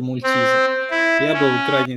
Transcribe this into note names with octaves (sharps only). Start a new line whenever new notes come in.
C4
E4
C#4